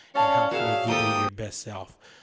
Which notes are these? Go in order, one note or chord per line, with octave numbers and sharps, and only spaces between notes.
C#4 C#5 D5 F5 A5
A#2 F#4 G#4 E5 F5
F3 A#3 G4 A4 G5 A#5 D#6